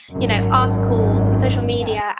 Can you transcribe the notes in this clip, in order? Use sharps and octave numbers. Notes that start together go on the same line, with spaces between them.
G#1 F#2